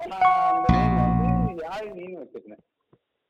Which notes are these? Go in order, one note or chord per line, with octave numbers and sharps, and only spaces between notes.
F#5 C#6
A#1 B2